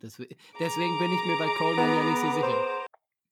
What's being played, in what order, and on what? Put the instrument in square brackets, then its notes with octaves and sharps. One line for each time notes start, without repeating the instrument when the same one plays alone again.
[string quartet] G#4 A#5 D6
[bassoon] B3
C5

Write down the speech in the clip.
Deswegen, deswegen bin ich mir bei Coleman ja nicht so sicher.